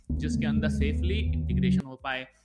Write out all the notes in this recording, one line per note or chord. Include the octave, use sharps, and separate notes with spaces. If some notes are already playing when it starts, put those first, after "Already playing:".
D#2 B3
B3
C#3 A3
D#2 G#3
D#2 B3
D#2
D#2
C#3 F#3